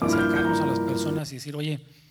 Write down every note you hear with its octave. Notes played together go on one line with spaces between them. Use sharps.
G2 F3 A#3 E4 D6
F6
G6
G6
A#5